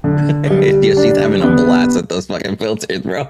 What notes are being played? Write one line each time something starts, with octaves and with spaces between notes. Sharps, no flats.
D3
G3
D4
B3